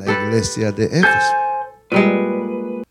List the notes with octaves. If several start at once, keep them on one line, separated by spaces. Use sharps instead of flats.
G4 A4 B4
A4 C5 G#5 G6
A#2 G3 G#3 B4